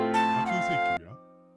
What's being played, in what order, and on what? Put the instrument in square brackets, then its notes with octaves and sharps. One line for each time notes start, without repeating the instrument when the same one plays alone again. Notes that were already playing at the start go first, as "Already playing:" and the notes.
Already playing: [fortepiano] A2 A3 C4 F4
[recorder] A5
F#5
F5